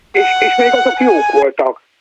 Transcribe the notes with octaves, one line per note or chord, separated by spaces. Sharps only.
F#5
G#5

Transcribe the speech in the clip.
És, és még azok jók voltak.